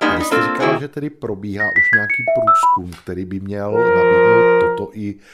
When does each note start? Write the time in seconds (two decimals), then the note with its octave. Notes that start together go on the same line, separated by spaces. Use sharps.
0.01 G3 G#3 A#3 B3 D#4
0.16 B3 D#4
0.31 A#3 C4 F4 A4
0.60 D#3 A#3 E4 F#4 G#4
1.60 A#6
1.76 B6
1.93 G#6
2.10 C#7
2.28 E5
2.47 E6
2.63 B5
3.72 F3 A#4